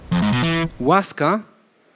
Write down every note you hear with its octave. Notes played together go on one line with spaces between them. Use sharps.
F2
G#2
B2
E3